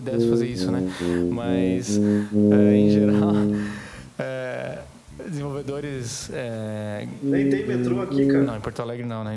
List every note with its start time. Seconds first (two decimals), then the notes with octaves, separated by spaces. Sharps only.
0.11 A#2
0.54 F#2
0.99 F2
1.43 F#2
1.88 G#2
2.33 G#2
7.22 C#3
7.66 B2
8.11 C#3